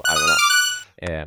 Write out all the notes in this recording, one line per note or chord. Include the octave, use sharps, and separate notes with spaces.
F#6
D#6
F6
D6
F#6